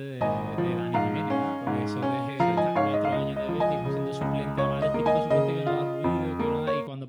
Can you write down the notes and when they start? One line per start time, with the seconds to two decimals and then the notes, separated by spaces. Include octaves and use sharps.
0.21 G#1 D#5 G#5
0.58 F3
0.94 G#2 F5 A#5
1.30 C#4
1.67 G#2
2.03 C#4
2.40 F3 F5 A#5
2.57 D#5 G#5
2.75 G#2 C#5 F5
2.94 D#5
3.05 F5
3.12 C#2 D#5
3.36 D#5
3.49 F3
3.60 D#5 G#5
3.85 C#3
4.21 C#2
4.57 C#2 C#5
4.82 D#5
4.94 A#3
5.06 D#5 G#5
5.30 C#3 D#5
5.66 F4
6.04 F2
6.40 A#3
6.67 C#5